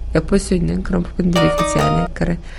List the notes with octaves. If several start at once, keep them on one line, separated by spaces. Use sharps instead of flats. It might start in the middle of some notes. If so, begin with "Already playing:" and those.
F#4 A#4 D5 D#5
D#4 D6 D#6
A#4 D#5 F5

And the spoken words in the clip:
엿볼 수 있는 그런 부분들이 되지 않을까라는